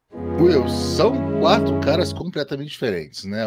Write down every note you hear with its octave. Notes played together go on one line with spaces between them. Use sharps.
F2 C#3 F3 G#3 B3
F#2 D#3 G#3 C#4 E4